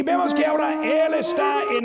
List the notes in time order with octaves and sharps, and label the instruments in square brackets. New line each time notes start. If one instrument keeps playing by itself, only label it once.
[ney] C#4
D4
D4
D#4
E4
F4
G4
G#4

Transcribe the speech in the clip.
vemos que ahora Él está en